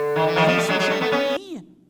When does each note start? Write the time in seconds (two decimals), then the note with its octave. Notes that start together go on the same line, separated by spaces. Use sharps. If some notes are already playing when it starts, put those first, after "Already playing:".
Already playing: D3
0.16 D#3
0.27 E3
0.36 D#3 F3
0.47 F3 G3
0.57 G3 A3
0.68 F#3 G#3
0.79 F#3 G#3
0.90 G3 A3
1.01 A3 B3
1.12 B3 C#4